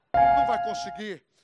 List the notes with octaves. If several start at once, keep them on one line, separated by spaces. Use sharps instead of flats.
F5 G#5